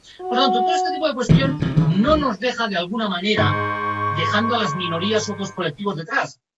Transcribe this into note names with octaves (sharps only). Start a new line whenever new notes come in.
F#4
A2 D#3 E3 G#3
D3
D2 C3
C3 D#3 E3
D3 G3
C#2 F3
G#2 C#6